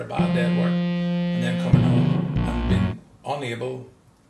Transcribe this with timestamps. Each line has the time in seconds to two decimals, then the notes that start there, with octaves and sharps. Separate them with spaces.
0.19 F3
1.73 B2 D3 F3 B3
2.36 A#1
2.70 F#2